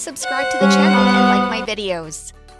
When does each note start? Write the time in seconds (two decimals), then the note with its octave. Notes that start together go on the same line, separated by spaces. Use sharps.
0.22 C5 F#5
0.61 G3 C#4 G4
0.93 B3